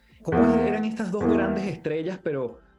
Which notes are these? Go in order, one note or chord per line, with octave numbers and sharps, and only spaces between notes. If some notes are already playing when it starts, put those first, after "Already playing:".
E2 E3 A#3
E2 E3 A#3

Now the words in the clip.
¿Cómo eran estas dos grandes estrellas, pero